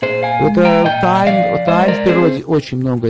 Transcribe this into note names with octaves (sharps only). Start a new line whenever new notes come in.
A#2 G#4 C5
F5 G#5
G#3
G5 A#5
A#2 D#5 G5
F3 D5 F5
G#3 C5 D#5
A#4 D5
C4 G#4 C5